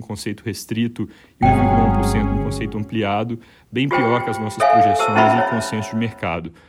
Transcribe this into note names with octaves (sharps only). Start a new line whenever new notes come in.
G1 F#3 G#3 C4 C#4 G#4 D#5 G5
F4 G4 C5 G5
A4 C#5 E5 F5 G#5
G4 C5 A5 E6
C#4 D#4 E4 C5 E5 B5
C#5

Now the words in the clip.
conceito restrito e 1,1% no conceito ampliado, bem pior que as nossas projeções e consenso de mercado.